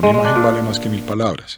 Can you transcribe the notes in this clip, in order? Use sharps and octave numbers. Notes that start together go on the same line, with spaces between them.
G#3
G#3
D4
A#2